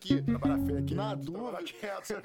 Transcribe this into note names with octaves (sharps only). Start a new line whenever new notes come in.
C#3 C#4
F1 A#3
F1 C#4
F2
C#3
C#3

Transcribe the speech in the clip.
que. Trabalha feio aqui. Na dúvida.